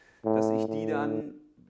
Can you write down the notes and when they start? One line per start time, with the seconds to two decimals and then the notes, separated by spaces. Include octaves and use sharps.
0.25 A2
0.68 A2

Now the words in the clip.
dass ich die dann